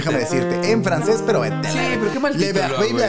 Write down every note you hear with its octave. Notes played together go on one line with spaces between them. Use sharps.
C3
D#3
F3
C3
A#3
D#3 G3
C4
D#4
F4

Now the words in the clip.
Déjame decirte. En francés, pero vete Sí, la pero qué mal Le título,